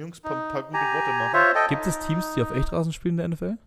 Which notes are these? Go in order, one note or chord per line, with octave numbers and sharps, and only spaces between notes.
D#4
G4 G#5 A#5
F4 C5 C#5 E5
A4 D#5 G5
D#4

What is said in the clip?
Jungs ein paar gute Worte machen. Gibt es Teams, die auf Echtrasen spielen in der NFL?